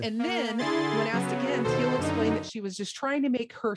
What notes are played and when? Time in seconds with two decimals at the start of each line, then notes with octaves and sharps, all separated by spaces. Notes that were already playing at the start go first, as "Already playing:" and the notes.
0.19 A#3
0.58 D3 E4 G#4 C6 A6
1.13 C#3 F#3 B3
1.64 D#2 B2 A4 C5
1.98 F#2 D3 D#4